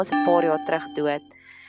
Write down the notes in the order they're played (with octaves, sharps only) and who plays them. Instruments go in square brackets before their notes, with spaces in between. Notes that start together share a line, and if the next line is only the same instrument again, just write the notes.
[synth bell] D4 [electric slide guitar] G5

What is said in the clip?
is 'n paar jaar terug dood.